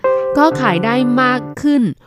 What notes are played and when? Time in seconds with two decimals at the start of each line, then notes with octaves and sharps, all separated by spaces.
0.04 G4 C5
0.51 D3
0.99 D4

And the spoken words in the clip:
ก็ขายได้มากขึ้น